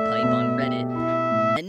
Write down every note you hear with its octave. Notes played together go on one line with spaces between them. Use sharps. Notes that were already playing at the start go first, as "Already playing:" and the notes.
Already playing: A3 D5 E5
B2
G4
E4 E5
A2